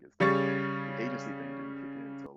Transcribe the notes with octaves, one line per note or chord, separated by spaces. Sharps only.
C#3 G3 C#4 C#5 C#6 A6